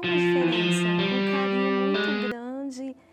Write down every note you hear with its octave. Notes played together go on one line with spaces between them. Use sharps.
F3
E3
F3
G3
G#3